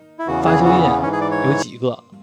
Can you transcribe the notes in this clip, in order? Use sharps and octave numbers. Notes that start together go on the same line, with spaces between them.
E4
E2 C#3 E3 F#4
G#4
F#4
B3
G#2 E3 C#4
G#4
D5
C#5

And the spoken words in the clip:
发丘印有几个？